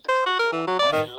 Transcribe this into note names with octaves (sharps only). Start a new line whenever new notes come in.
C5
F#4
A#4
E3
F#3
D5
D#3